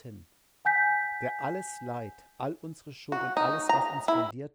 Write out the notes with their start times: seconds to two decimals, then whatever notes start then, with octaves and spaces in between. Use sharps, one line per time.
0.65 F#5 G#5 G6 B6
3.12 F#4
3.37 D#4
3.69 A#5
4.08 E4